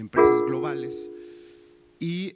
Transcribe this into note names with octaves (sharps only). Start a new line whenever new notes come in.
D4 F4 G#4 A#4 F#5